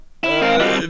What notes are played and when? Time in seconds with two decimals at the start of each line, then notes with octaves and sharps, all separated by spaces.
0.23 E4
0.42 G#2 C4 F5
0.60 G3 C4 F4 F#4 D#5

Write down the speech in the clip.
eh,